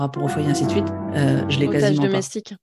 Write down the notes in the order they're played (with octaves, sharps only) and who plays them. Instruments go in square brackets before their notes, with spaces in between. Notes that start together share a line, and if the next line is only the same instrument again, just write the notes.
[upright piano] F4
G2 F#4
E3 F4
G2 E4
E3
G2
E3
G2
E3